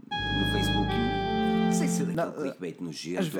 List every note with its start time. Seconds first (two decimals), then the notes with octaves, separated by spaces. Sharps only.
0.12 G#1 D3 F#3 G#5
0.89 G4
1.18 F3 A3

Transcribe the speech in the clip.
no Facebook. Sem ser daquele não, clickbait nojento.